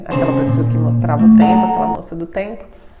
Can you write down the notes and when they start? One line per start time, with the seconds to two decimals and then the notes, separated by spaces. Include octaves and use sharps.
0.12 C2 C#3 C#4 C5
0.47 A#2
1.19 A3
1.41 A4 F#5 A#5